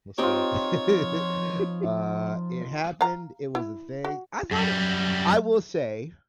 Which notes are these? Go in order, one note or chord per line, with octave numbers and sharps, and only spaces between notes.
C4 D#4 F4 G4 C#5
F3
F5 A#5
E4
F#4
F#2 F#3 G3